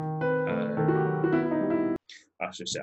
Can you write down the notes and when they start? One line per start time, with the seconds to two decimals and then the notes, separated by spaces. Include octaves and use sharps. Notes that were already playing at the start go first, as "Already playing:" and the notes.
Already playing: D#3
0.21 C4 B4
0.49 A3
0.77 D#3 A4
0.88 F#4
0.95 G4
1.05 F#3
1.24 F#4
1.32 B3 E4
1.43 E4
1.51 D#4
1.61 G3
1.70 E4